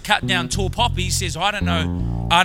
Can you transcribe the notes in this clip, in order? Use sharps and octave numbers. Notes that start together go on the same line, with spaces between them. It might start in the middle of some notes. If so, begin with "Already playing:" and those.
B2
F1
F1
F2
A#1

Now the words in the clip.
cut down tall poppies, says, I don't know I